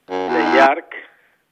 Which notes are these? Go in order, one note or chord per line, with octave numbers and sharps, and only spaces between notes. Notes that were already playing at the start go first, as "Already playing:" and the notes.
F#2
E2 F#4
E4
D#4
E4